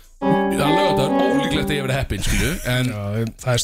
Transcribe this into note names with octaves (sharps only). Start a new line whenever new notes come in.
G3 C#4
C#4
D4 G4
G3
B3 C#4
D3
G3